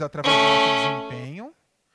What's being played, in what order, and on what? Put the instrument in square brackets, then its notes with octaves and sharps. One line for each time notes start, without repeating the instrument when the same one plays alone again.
[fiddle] A3 C#4